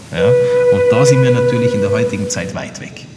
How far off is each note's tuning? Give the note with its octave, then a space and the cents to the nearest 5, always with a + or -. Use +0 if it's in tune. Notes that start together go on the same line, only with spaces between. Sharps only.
B4 -10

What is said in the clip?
Ja? Und da sind wir natürlich in der heutigen Zeit weit weg.